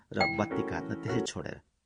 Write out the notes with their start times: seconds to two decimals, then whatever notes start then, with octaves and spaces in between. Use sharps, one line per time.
0.21 E3 G5
0.50 A3 C#4 F#4 A#4
0.79 E3
1.08 A3 C#4 F#4 A#4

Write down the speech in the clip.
र बत्ती काट्न त्यसै छोडेर